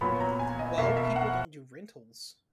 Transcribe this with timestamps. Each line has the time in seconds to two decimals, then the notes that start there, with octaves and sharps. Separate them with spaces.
0.01 A#2 F#3 B3 B5
0.20 A#5
0.39 G#5
0.59 D#5
0.78 B2 A#3 E5
0.97 E5
1.16 F#5